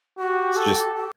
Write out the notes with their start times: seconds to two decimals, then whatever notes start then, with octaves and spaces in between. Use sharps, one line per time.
0.18 F#4 G4
0.56 A4
0.94 G4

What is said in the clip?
it's just